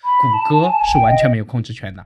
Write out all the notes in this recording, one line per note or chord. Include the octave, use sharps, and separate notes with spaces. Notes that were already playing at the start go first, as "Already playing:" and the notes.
B5
A5
G#5
A5
G#5
G5
D#5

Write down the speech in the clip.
谷歌是完全没有控制权的。